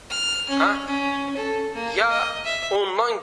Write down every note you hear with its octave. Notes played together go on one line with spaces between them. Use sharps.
F6
C#4
C#4
A4
A#3
D#5
E5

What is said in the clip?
hə? Ya ondan